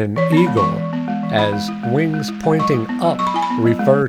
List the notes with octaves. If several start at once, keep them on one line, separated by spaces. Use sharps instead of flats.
E3 C#5
B3 B5
G#3
C#6
E3
E3
B3
G#3
E3
E4 B5
G#3
E4
G#3
E4
G#3
E4
G#3
F#3 C#6
E4
B3
F#3
F#3 C#6
B5
E4 G#5
B5
B3
F#3
G#3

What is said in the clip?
an eagle, as wings pointing up refer